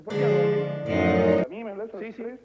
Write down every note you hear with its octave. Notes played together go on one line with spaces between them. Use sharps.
D3 E3 F3 G#3 D4
F#2 A2 F3 D#4 D5